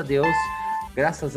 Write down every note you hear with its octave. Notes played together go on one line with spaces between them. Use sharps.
A5 C6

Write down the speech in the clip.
Deus graças